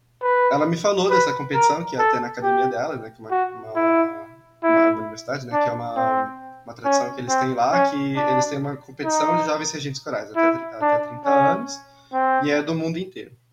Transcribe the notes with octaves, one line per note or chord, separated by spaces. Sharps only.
B4
B4
A#4
A4
G4
F#4
E4
E4
D4
C4
C#4
C4
C#4
D4
D#4
E4
D4
C#4
C4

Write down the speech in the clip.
ela me falou dessa competição que ia ter na academia dela, né, que é uma, uma, uma, uma universidade, né, que é uma uma tradição que eles têm lá, que eles têm uma competição de jovens regentes corais até, até 30 anos, e é do mundo inteiro,